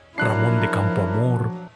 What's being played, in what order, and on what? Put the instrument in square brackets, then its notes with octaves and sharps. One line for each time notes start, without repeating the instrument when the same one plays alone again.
[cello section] F3 [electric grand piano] F#3 F#6 C7 [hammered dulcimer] D4 A#5 [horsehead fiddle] E4 A#4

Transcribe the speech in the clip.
Ramón de Campoamor,